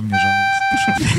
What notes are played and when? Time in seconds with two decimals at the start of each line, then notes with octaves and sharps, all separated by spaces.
0.13 G5
0.61 G5